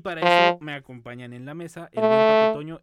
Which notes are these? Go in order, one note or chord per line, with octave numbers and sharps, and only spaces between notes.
F3
A3